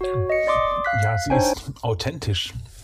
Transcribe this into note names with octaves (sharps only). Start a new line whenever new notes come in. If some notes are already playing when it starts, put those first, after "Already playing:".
F#4 C#5
D#5 C#7
D5 C6 D6 D#6
F5 F#6 B6
D4 D#4 C5 C#5 G5 G#5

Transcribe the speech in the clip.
Ja, sie ist authentisch,